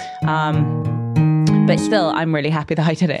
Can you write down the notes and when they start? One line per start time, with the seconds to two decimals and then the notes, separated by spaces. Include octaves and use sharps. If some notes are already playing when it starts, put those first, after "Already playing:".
Already playing: F#5
0.22 D#3
0.53 A#2
0.85 A#2
1.16 D#3
1.47 G#3
1.78 D#4